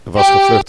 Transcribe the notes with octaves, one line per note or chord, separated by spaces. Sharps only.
G4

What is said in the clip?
was gevlucht